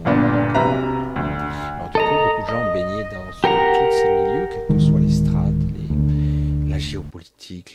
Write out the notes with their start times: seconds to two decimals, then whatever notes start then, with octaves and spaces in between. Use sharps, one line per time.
0.05 G1 A#2 B3 D4
0.55 B1 C3 B4 E5 A#5
1.16 D2
1.95 A4 D#5 A#5
2.49 D#5
3.44 G4 A#4 F#5 A#5
4.69 D1 D#3 G#3
5.90 D2